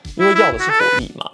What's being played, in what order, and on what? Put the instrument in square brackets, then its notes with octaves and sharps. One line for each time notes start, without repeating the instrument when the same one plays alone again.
[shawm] E4
E4
F#4
A4
B4